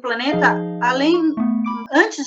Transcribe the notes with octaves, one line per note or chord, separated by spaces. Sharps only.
F6
F3 D#4 G#4 D#5 F5
C#6
A3 B3
B5 D6 D7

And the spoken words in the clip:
Planeta, além antes